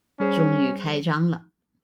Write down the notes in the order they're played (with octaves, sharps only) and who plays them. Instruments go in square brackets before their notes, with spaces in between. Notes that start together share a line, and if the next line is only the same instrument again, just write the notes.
[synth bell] G3 G#4 C5 [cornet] C#4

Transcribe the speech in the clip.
终于开张了。